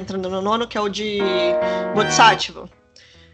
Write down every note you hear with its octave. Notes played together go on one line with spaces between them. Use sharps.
D#3 A#3 F4
F#3 A#3
D#2 B3 F#4 G5